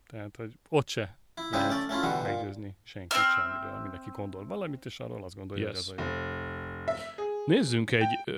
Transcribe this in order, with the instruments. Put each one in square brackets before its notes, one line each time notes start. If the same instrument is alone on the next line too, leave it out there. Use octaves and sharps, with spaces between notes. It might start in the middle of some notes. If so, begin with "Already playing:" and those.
[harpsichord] E4
C#3 G3 G#3 D4 E4 G4
A3 C#4 D5
A3 C#4 E4 F4
B2 D3 E3 G3 F#4
A#2
[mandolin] C4 E4 E5 F6
[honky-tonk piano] F1
E5
G#4
G5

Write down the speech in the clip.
Tehát, hogy ott se lehet meggyőzni senkit semmiről. Mindenki gondol valamit, és arról azt gondolja, yes. hogy ez a jó. Nézzünk egy,